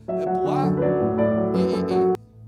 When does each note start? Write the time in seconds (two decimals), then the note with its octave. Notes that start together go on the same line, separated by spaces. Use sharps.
0.08 F#3 E5
0.26 F#3 F#5
0.44 D3 F#4
0.63 F#2 A4
0.77 B4
0.81 F#3 D5
1.00 A2
1.17 A2 D5
1.36 F#3
1.54 F#2 B4
1.72 F#2 A4
1.90 F#3 F#4